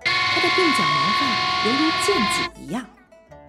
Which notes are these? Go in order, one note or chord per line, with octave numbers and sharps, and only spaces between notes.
F4 F#4